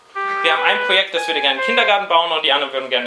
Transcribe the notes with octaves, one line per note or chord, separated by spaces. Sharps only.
G4
B4
G#5
C5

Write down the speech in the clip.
wir haben ein Projekt, das würde gerne einen Kindergarten bauen und die anderen würden gerne